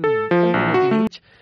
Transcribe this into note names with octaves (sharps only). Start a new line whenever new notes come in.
A4
F3
A#1
F#4
A3